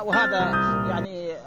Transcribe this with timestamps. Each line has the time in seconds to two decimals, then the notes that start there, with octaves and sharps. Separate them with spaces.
0.13 C4 F6 A6
0.39 C2
0.53 D#6 G6
0.67 A#2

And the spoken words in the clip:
وهذا يعني